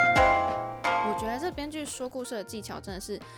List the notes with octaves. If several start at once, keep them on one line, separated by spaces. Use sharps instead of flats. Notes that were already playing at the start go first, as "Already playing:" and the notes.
Already playing: F5
E3 G#3 C4
C#3 F3 A#3